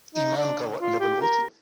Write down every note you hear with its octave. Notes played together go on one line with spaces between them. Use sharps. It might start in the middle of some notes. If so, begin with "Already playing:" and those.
D#4
D4
F4
G4
A#4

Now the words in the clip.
ایمان کا لیول وہ تھی۔